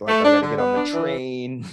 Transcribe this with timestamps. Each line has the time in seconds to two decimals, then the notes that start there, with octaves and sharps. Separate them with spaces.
0.07 A3
0.24 D4
0.42 D3
0.58 B3
0.76 D4
0.93 E3